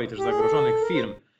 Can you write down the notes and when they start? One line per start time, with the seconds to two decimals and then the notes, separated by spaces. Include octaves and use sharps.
0.18 G4
0.29 G#4
0.39 A4
0.81 A#4
0.95 C5